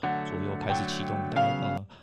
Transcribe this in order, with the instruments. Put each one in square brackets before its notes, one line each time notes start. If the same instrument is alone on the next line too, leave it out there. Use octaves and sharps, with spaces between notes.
[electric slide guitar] D3 F#3 A3 [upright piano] F#5
[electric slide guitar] D3 F#3 A3 [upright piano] G5
[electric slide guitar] C#3 F#3 B3 [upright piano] F5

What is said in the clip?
左右开始启动，大概呃